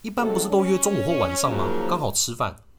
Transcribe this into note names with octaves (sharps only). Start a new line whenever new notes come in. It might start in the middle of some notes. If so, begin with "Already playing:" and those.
D#2 G#2 C3 F#3 A4
C#4
G#2 C#3 F3 F#3 A#3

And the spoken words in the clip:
一般不是都约中午或晚上吗？刚好吃饭。